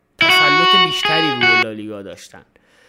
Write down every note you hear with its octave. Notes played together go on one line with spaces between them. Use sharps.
E4
F#4
G#4
F#4